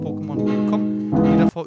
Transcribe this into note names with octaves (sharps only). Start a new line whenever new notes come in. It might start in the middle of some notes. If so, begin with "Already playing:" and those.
Already playing: G#2 D#3 G#3 B3
B2 G#3 D#4 G#4
D#2 C#3 E3 G#3 B3